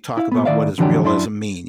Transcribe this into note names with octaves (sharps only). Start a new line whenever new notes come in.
E4 F5
A#2 B3
A2 D#3 D5 E5 F5
F2 D3 E3 F#3 D4 G4
F#2 D4 E4 C6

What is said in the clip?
talk about what does realism mean.